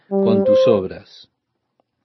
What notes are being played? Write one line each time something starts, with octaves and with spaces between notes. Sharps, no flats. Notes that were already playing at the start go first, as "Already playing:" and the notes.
G3
C5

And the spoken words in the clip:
con tus obras.